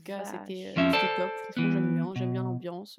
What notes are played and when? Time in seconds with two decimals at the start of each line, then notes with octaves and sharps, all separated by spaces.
0.76 F2 F3 C#4 E5
0.93 A4 C5 D5 A5
1.57 E3 B3
2.16 B2